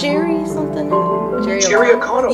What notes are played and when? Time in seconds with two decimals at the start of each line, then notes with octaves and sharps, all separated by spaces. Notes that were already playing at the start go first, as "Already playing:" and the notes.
Already playing: E3 F3
0.08 G3 G4 D5 A5 C6
0.29 E3
0.50 D3 D4
0.70 E3
0.90 F3 G4 D5 A5 C6
1.11 A3
1.32 B3 B4
1.73 E5 G5 B5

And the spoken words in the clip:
Jerry something in? Jerry Jerry O'Connell.